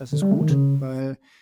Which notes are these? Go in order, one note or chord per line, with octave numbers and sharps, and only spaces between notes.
D3
G3
A3
D#3
C#3